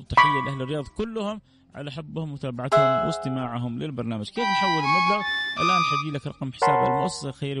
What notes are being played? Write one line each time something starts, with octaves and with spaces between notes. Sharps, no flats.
B5 C#6 D6
G#4 C5 E5 F#5
G5 B5
G#5 C#6
A6
D6 D#6
A#4 C#5 F#5 A5 B5 C6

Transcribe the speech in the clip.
وتحية لأهل الرياض كلهم على حبهم ومتابعتهم واستماعهم للبرنامج. كيف نحول المبلغ؟ الآن حاجي لك رقم حساب المؤسسة الخيرية